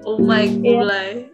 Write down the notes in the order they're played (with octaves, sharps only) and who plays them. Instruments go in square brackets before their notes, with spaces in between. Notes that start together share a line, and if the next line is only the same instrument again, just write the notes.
[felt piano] A#2 G3 A#3 G4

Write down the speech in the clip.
Oh my Yeah.